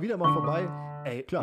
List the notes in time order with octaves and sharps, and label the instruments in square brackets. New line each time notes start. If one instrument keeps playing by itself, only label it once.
[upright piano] D3 [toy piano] C#6
[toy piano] A4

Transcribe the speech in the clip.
wieder mal vorbei. Ey, Klar.